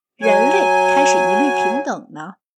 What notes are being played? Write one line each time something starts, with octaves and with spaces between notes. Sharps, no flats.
F#3 G#5